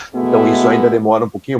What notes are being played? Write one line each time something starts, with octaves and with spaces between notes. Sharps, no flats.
B2 G#3 A3 B3 E4